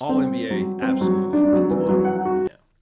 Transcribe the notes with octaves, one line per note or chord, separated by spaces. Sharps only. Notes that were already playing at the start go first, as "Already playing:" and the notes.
C4
F#3
C4
F#3
D4
F#3
E3
F#3
F#5
F#4